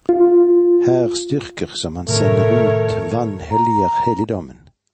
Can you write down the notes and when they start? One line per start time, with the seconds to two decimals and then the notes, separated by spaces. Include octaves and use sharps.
0.09 F4
2.08 A2 C3 D#3 A3 A#4 C#5
3.51 A#5